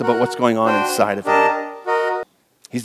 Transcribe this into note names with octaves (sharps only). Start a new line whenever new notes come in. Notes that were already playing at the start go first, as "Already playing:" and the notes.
F#4 A#4 F#5
D4 F#4 C5 G5
D4 G4 A#4 D#5 A5
F#4 A#4 D#5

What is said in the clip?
about what's going on inside of him. He's